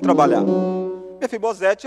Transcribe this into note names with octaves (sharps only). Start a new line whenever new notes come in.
F#2
D#3
F3
G2
F#3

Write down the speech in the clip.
trabalhar. Mefibosete